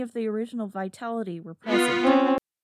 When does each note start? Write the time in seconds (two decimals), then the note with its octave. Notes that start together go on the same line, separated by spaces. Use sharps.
1.68 B3 F4
2.04 C4 C#4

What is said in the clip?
of the original vitality were present.